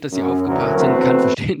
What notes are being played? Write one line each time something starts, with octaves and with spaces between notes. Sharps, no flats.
F#2
D2 E3 F#3 A#4
E2 A3 C4 F#4 B4